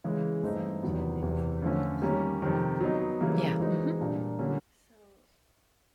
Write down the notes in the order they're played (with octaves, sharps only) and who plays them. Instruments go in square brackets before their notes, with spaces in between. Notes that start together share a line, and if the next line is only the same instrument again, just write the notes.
[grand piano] C#3 E3 G#3
G2 E3 A3 C4 D#4
E2 C3 D#3 F#3 B3
E2 C3 E3
D3 F3 A3 C#4
D#3 G3 A#3 C#4
F2 C3 D#3
F#3 B3 D#4
C#3 E3 G3 A#3
E3 G#3 C4 D#4 F#4
A#2 G3 A#3 D4
D3 G3 A#3 C#4